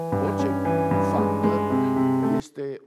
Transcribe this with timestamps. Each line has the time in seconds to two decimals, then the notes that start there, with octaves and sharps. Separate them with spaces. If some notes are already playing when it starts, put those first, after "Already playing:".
Already playing: E3
0.12 G2
0.39 C#4
0.65 E3
0.91 G2
1.18 G#3
1.43 G#3
1.70 C3
1.96 C3
2.23 A3